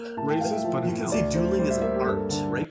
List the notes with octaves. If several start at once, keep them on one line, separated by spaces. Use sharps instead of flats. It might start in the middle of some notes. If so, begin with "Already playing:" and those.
Already playing: A#3
A2 A5
G5
A2 F5
E5
F3
A2
D2 D5
D2 C5
G3 C5
E5
A#3 E5
G4
G2 A4
D3 A4